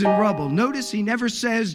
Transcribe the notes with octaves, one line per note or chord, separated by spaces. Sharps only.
G4 D#5 G#5 A#5